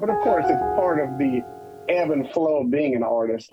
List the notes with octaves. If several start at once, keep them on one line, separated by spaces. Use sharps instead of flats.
G#4 G#5
F4 F5
F#4 F#5
G#4 G#5